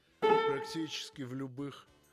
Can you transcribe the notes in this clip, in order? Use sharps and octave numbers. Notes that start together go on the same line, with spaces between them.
A4